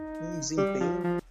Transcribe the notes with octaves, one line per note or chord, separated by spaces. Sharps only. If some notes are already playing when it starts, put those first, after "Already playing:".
Already playing: D#4
G3
F3
F3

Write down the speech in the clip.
um desempenho